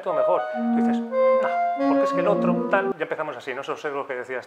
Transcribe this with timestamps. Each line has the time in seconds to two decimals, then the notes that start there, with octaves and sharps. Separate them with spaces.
0.09 D#5
0.37 F#5
0.56 A#3
1.11 C5
1.43 F5
1.79 C#4
1.96 C#5
2.14 F3
2.35 A#3
2.51 B3
2.73 G4